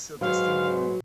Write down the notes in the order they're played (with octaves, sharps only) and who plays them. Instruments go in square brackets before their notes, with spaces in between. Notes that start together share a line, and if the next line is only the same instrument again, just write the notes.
[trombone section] G#2 B4 C5 [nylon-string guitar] F#3 [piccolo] F5